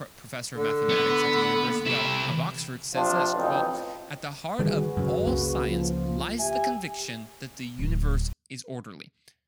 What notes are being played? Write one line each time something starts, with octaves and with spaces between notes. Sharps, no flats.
D3
B3
C3 E4
C3 F3 D4 F4
A1 F2 B2 D#4
D3 D#3 G3 F#4 G#4 B4
F#2 C#3
C#2 C#3 A#3
F3
G4 E5 G#5
D1